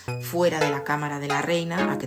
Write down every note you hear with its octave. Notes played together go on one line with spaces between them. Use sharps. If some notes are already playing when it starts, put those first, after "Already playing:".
B2 D#7
A4 B4 F5 G#5 A5
G#4 F5 G5 D#6 F6
G#3 D#4 F4 G#4 C#5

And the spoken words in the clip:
fuera de la cámara de la reina a que